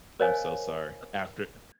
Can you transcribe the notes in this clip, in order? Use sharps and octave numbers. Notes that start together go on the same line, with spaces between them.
A#4 C5 C#5 D#5 F5 G#5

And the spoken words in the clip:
I'm so sorry. After